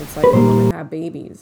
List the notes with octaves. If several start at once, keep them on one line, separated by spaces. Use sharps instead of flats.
B4
A#2 G3 A#3 C5